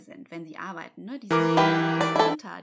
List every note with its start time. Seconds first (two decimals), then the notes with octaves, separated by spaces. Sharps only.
1.31 E3 A#4 D6
1.57 E4 G4 B4
2.01 D5
2.16 E4 A4